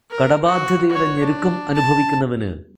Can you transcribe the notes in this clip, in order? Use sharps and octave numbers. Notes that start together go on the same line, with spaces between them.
A#4
F#4
F#4 C#5
D4
A5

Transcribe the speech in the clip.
കടബാധ്യതയുടെ ഞെരുക്കം അനുഭവിക്കുന്നവന്